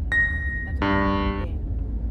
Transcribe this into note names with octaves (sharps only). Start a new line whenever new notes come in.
A#6
G2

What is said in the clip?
な時があって。